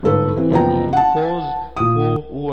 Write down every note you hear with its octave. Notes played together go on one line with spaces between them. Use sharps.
G1 G#2 A4 B4
E3 C4
F#1 F3 B3 G5 A#5
F#5 A5
A#2 D#6